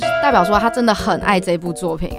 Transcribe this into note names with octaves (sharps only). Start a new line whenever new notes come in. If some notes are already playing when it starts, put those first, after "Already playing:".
E4 F5